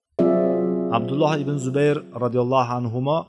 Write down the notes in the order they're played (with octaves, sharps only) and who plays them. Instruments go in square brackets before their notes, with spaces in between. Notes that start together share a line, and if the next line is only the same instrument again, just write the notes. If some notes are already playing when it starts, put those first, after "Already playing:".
[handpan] F#3 C4 F4 G#4 D5 E5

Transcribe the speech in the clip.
Abdulloh ibn zubayr roziyallohu anhu